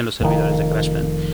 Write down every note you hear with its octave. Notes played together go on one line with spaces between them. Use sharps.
F1 F2 D#3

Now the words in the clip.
en los servidores de CrashPlan.